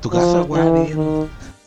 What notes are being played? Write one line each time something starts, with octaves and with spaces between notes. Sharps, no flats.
F3
E3
D#3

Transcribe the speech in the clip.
tu casa, solo estaba weón. pidiendo.